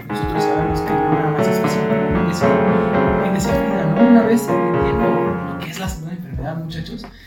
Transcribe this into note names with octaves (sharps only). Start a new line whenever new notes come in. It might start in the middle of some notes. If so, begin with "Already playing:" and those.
G#2
D#3 G#3
G#2
D#3 G#3
D3
F#3 A3
D3
F#3 A3
F2
C#3 F#3 A3 C4
F2
C#3 F#3 A3 C4
G3
A#3 C#4
G3
A#3 C#4
C#3
F3 A#3 C#4 F4
C#3
F3 A#3 C#4 F4
F2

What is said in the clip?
Nosotros sabemos que no nada más es físico, como bien decía, como bien decía Frida, ¿no? Una vez entendiendo lo que es la salud de enfermedad, muchachos,